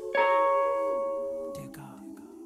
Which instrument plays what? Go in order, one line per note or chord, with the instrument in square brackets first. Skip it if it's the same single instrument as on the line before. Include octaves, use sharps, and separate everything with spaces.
[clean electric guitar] C#5 A#5